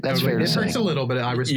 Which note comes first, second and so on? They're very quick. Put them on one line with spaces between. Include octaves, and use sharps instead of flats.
F3 E3 B2 G#3 A#3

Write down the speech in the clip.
That's fair to it say. It hurts a little, but I respect.